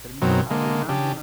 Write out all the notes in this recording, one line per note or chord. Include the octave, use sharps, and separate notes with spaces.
F#2 B2 D#3 F#3 C4
D3 G#3 A#3
C#3 D4 G4